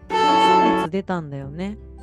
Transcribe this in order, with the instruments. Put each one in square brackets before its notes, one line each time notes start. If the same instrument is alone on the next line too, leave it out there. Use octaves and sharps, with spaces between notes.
[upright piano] F#3 [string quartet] A4
[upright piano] C#4 E4
F#3
C#4 E4